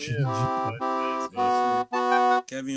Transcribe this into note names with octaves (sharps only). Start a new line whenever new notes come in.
C4 E4 G4
C4 E4 G4
B3 F#4
B3 F#4 A5
G5
F#5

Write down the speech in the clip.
Isso, ridículo. É isso É isso aí. Kevin